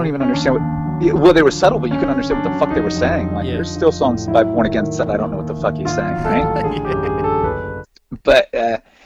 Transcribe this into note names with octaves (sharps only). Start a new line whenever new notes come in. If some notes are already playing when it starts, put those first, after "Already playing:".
C#4
D#2 D4
D#2
F#3
F3
D3
D#2
G2 C#4
D3
D4
F#3
F1 D#4
F2
D3
F3
F3
A2
F#3 E4
D#3
D#3
D#2
D#2
D#2
G#2 F4
F#3
A4
A1
D3 G#4
G4
F#2
G#4
D3
A4
F#1 B4